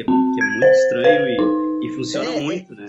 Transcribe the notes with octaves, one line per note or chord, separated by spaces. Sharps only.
C4
G#6
C5
B4
D#4